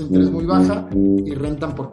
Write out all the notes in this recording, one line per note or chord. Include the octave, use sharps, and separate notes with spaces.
F#2
F#2
G2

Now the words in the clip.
de interés muy baja y rentan por